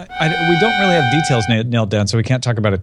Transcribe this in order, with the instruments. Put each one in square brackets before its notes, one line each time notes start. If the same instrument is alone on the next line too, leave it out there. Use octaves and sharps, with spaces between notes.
[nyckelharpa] F#5 G5